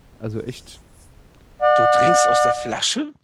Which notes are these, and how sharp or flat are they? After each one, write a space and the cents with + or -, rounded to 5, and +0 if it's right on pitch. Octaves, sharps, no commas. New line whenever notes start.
D5 +35 F#5 -25